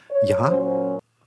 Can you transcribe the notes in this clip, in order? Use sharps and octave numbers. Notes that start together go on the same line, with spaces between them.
C#5
A#2 F#3 C#4 C5